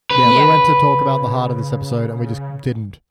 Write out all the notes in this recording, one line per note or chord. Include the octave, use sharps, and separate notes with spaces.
C#3 B4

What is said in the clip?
Yeah, we went to talk about the heart of this episode and we just didn't